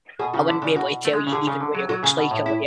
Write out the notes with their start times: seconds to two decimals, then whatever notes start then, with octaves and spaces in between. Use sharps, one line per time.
0.19 B2 G#4
0.33 C#3 F#4
0.48 D3 E4
0.62 C#3 D4
0.76 B2 F#4
1.05 A3
1.13 G#3
1.27 C#3
1.32 D3 G#4
1.47 C#3
1.60 D3
1.75 F#3
1.89 F#3 F#4
2.03 C#3 G#4
2.18 B2
2.31 A2
2.46 E4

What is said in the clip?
I wouldn't be able to tell you even what he looks like or what he